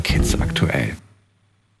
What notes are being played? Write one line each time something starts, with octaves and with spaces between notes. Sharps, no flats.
E3
F4
D#4
E3